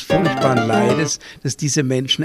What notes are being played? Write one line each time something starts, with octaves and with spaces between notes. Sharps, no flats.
D#3 G3 C#5
C3 D5
F5
D#3 G3 E5
D3 F5
F3 G#3 F5
D3 D#5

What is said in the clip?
furchtbaren Leides, das diese Menschen